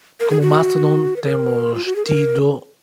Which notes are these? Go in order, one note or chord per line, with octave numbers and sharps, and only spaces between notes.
A#4
G#4
F#4
B4
A#4
F4
F#4
G#4
A#4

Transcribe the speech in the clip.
como Mastodon, temos tido